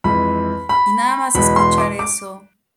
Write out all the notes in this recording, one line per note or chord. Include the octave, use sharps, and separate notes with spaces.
F2 E3 G#3 B5
B5
E2 B2 G#3 B5
C6
D6
D6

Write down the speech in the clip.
Y nada más escuchar eso